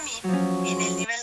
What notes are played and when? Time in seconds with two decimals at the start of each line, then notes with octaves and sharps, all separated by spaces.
0.24 F#3
0.28 F3
0.33 C#4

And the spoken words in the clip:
mí, en el nivel